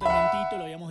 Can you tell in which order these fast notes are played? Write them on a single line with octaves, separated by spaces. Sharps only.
B5 E5 F#5